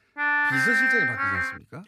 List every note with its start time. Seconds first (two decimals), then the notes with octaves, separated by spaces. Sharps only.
0.18 D4
0.52 C4
1.18 C#4
1.35 C4